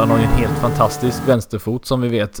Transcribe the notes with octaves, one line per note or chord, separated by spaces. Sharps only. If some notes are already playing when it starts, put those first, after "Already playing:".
Already playing: C#3
D2
E1
D3
D3
D3
E1